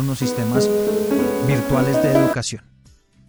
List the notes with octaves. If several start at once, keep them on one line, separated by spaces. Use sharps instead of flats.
B3
G#3
A3
C#4
B3
C#4
B3
D#4
E4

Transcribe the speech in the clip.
unos sistemas virtuales de educación.